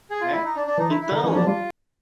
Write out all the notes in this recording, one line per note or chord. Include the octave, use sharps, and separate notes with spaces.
G#4
F4
E4
D#4
D4
D4
E3 D#4
E4
E4
D3 D#4
E3 C#4
F3 D4
G3 F4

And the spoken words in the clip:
né? Então,